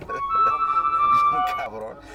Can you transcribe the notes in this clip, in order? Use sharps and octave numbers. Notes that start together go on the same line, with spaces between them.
C#6
E6
D6
E6
D6
E6
D6
E6
D6
F#5